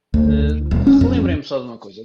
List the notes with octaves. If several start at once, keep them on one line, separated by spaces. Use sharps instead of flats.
D2
D#1
C#4
F2